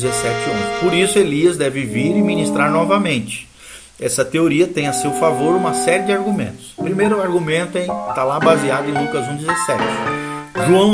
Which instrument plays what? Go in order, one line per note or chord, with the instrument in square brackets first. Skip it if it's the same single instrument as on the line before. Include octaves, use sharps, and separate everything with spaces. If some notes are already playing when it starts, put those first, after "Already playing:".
[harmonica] A#3 [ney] G#4 [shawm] F5
[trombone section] G#3 D4
[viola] B3 G4 [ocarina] F#5
[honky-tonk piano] D#3 F#3 D#4 F4
A4 A5 A#5 G6
D4
C5 D#5 F5 G#5 C6 C#6
F#5 G#5 A5 D#6 E6
D3 G#3 C4 F#6
A#3 F#5
A5 C6 E6 G#6 A#6
A#1 C#3 A3 A#4 F7
D3 D#6 A6 D7
F#3 C5 F5